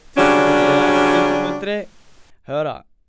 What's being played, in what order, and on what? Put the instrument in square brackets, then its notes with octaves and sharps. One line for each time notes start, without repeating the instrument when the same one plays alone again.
[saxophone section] C#3 F#3 G3 C#4 D4